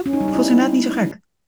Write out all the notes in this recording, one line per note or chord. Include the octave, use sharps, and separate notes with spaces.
C#4
D#4
G3
D#4
E4